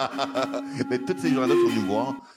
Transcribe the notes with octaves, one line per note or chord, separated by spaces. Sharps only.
C#4
C#4
C4
F4
C#4